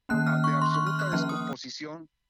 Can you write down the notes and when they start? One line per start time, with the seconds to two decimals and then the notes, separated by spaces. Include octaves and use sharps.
0.09 D#3 A#3 C#4 F#6
0.26 F6
0.44 C#6
0.61 C6
0.74 C#6
0.87 F6
0.99 F#6
1.12 F3 A#3 C#4 F6
1.29 D#6